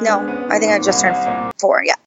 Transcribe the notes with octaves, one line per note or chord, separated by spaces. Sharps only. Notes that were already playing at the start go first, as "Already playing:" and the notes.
Already playing: G#3
B3 D4
B3 C#4
D#3 C#4
A#2 C4
C2
C2
A#2